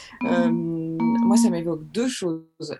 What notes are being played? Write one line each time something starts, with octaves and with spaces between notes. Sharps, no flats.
B3
A#3
A#3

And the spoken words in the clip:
moi, ça m'évoque deux choses.